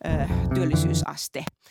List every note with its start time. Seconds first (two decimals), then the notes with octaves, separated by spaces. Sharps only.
0.08 E1 D2
0.30 B1 F2
0.51 C3
0.72 F2 D3 E3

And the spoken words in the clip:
työllisyysaste,